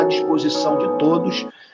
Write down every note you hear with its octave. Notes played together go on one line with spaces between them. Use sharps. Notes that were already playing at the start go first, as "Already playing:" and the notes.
Already playing: C3 D#3 F#3 C#4 D#4 A4
C#3 E3
C#4 D#4
B3 C#4
A2 F3
B3 C#4